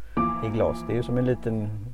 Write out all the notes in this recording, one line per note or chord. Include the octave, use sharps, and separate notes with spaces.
E3 F3 A#3 D6